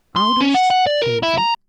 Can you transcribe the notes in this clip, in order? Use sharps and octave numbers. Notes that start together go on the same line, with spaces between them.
C6
C#4
F#5
F#5
D5
A#4
E4
A#5